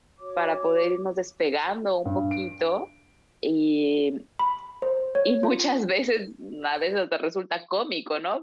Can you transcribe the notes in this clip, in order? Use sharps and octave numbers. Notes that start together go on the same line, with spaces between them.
F#4 C#5 D6
G2
D7
B5
C5
C#5
F4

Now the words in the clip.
para poder irnos despegando un poquito y, y muchas veces, a veces te resulta cómico, ¿no?